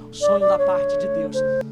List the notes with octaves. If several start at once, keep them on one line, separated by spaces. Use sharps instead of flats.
D5
D5
C#5
C5